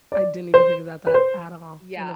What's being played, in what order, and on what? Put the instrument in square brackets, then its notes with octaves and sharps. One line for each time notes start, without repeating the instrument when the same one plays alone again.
[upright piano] D5
C5
B4
C5